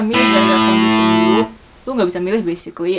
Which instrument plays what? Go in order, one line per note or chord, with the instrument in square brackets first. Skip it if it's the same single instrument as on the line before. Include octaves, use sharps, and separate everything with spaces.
[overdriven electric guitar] A2